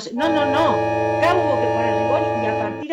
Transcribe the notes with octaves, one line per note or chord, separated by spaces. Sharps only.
F2 A2 D5 G#5 A#5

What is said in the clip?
sé- no, no, no. Acá hubo que poner rigor y a partir